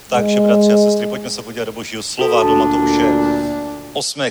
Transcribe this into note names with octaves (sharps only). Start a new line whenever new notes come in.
G#3
F#4 A4
D2 A#2 D4 A5